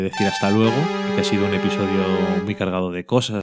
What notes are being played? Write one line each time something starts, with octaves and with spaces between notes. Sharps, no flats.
G5 A5
G3 G#4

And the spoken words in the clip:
decir hasta luego, porque ha sido un episodio muy cargado de cosas.